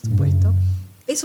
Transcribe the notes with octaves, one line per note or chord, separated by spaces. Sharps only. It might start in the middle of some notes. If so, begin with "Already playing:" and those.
A2
G2
C#3
F#2